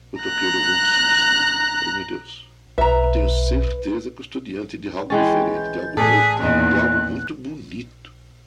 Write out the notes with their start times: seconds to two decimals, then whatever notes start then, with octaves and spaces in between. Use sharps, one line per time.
0.22 A#5 F#6
2.78 B1 B4 E5 A#5
5.10 E3 G#3 C#4 G5 A6
5.56 G6
5.97 A2 G#4 A4 D5 A5 F#6 B6
6.39 E2 A#2 C#4 D#4 F#6